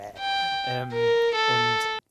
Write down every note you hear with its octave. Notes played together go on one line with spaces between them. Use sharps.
G5
A#4
A4